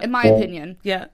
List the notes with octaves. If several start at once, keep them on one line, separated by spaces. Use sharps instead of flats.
A2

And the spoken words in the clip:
In my opinion. Yeah.